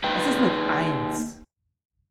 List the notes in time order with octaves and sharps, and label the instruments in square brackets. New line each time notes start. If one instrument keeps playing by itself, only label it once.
[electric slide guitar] A#3 D#4 B4 G5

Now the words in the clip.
Es ist nicht eins.